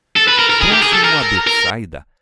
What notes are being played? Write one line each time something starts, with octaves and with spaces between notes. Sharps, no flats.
A4
B4
A#4
A#4
G#4
G4
G#4
A4
A#4
A#4